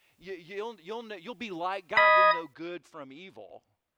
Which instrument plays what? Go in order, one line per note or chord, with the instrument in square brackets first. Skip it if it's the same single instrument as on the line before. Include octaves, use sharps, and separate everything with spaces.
[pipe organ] D#5 D#6 G#6 [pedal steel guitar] B5